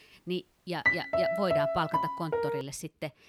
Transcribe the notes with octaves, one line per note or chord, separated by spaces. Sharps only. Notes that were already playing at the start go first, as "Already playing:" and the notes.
B6
E5
E5
B5
A#4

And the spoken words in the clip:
niin, ja, ja, ja voidaan palkata konttorille sitten